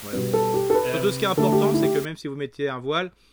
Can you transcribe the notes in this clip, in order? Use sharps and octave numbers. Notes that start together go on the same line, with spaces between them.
B2 G3 B3
A4
G4
A4
B4
D3 A3 A4
G4
E4
G4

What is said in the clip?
voilà, Surtout, ce qui est important, c'est que même si vous mettez un voile,